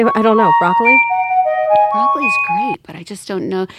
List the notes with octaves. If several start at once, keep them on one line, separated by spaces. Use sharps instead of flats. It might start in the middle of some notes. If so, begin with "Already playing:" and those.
C#6
A#5
D7
F#5
F#5
D#5
G#5
C#6
D#7
G#5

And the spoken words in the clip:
I I don't know. Broccoli? Broccoli is great, but I just don't know.